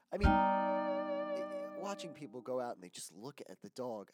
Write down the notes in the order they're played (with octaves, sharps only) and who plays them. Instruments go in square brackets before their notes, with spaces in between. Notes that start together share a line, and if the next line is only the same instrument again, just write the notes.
[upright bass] G3 B3 [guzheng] D#4 [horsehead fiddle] D5 [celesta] G5 F6